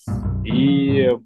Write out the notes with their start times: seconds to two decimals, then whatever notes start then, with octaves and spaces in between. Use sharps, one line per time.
0.08 C2 G2 A#2
0.23 B1 F#2
0.50 D3 F#3 G3 A3
0.66 F3
0.88 G2 B2 F3 G3